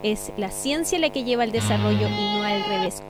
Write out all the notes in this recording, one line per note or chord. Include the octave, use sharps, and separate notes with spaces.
G#2
G#4